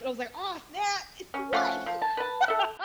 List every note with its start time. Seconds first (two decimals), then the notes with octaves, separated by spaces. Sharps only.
1.34 C#4
1.53 F3 A3 C#4 F#4
1.86 F3
2.02 A5
2.17 B4 A5
2.48 A4 E5